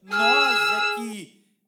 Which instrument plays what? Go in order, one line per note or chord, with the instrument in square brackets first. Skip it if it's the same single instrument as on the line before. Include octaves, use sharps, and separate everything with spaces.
[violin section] G#4 E6 [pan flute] F6